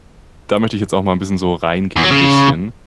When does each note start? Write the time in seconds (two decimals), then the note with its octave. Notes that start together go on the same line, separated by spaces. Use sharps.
1.96 E2
2.04 F#3
2.11 C#3